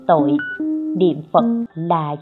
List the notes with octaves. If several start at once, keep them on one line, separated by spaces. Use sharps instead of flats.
D4
F#6
D#4
A#3